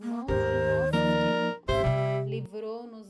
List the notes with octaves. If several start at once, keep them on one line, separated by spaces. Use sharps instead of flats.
A#3
D#2 G#2 D#3 G4 A#4 C5
F3 A#3 D#4 A#4 D5
G#1 C#3 G4 C5 E5
C3 G3 F4